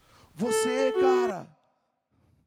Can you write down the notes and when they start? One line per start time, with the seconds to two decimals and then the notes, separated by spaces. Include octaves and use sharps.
0.47 A4
0.96 F#4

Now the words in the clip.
Você, cara,